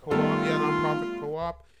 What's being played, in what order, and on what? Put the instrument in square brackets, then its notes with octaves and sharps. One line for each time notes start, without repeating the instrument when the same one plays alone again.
[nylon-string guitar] D#3 [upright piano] G3 A3 B3 [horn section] F4 [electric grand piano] A4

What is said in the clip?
co-op. Yeah, non-profit co-op.